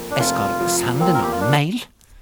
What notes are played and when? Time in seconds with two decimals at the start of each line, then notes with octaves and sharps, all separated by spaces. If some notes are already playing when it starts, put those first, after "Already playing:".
Already playing: F2 A#3
0.11 D4
0.20 F1 F4
0.60 F3
1.00 A#3 C4
1.15 A#4
1.23 G4
1.32 F4
1.40 D4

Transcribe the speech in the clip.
jeg skal sende nå en mail